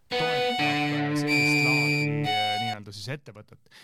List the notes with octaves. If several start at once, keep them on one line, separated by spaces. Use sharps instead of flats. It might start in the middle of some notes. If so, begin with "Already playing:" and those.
B3 F#5
D3
D7 D#7
F#5